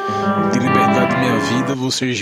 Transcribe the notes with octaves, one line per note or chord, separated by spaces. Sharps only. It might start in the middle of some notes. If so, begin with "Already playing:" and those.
Already playing: G4
G#2
G3
E3
G#2
C#3 G4
G3
E4
E2
E4
E3 F4
C#3
G3
E3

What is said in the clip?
de liberdade de minha vida, vocês